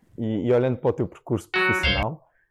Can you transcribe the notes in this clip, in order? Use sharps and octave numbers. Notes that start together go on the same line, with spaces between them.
F#3 F#4
C2 C5 C#5 F5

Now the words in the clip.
E, e olhando para o teu percurso profissional,